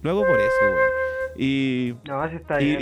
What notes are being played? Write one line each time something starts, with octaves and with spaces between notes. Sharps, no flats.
C5